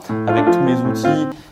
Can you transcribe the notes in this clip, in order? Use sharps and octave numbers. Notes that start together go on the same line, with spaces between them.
A2
A3 F4
D4
F3 F4
C4
A2
C4 F4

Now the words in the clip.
Avec tous les outils